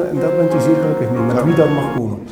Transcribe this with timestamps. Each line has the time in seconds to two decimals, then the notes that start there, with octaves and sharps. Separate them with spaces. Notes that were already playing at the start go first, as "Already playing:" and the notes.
0.16 F#3 C5
0.49 A#3 C#4 F4 G#4
0.81 F#3
1.14 A#3 C#4 F4 G#4
1.47 F#3 C#5
1.79 A#3 C#4 F4 G#4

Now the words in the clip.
en daar bent u zeer gelukkig mee, met ja. wie daar mag komen.